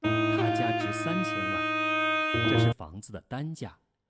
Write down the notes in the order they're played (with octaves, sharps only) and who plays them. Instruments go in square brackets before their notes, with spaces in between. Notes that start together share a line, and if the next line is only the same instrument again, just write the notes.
[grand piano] A2 [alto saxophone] D#4
[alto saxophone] G4
F4
D#4
[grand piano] A#2
A2
A#2